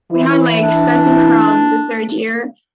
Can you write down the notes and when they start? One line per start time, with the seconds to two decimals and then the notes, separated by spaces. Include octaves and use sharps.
0.12 E3 E4
0.59 D4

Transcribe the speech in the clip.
We have like starting from the third year